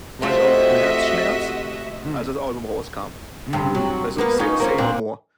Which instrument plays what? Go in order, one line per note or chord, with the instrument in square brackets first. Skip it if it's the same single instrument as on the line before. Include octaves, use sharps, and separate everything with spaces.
[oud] C3 A3 F4 [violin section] F#4 D#5 E5
[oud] G2 C3
F#3
A#3 B3 B4
C#4 D#4 F4
A#3 C4 C#4
A#2 C4 D4